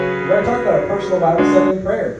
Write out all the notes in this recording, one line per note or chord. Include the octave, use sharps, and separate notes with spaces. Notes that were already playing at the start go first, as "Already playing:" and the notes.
Already playing: C#3 F#3 C#4 G#4 B4
D3 G#3 D4 F#4